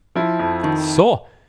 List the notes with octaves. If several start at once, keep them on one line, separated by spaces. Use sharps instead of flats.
F3 E4
F2
D#3